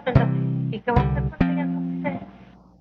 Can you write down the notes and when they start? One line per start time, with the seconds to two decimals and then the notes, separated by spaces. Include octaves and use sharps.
0.15 C3 E3 G3
0.96 C2 D3 F3 G3
1.41 F3 C4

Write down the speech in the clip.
pensar, ¿y qué va a hacer cuando ya no esté?